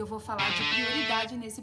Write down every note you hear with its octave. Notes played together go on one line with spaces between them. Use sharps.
C#3
F3
D3
A3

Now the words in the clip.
eu vou falar de prioridade nesse